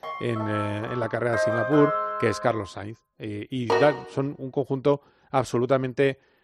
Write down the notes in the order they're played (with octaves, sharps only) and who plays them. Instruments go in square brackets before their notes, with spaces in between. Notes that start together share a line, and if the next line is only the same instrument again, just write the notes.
[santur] C6 C#6
A4 E5
D6
C5 D#5
D6 D#6
G#3 C6 E6
[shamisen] F#4 A#4